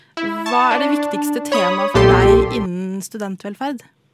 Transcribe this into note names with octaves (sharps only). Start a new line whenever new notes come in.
E4
A5 C#6
D4
C#5 B5 D#6
B1 A#2 G4 A4 C6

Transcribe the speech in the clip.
Hva er det viktigste temaet for deg innen studentvelferd?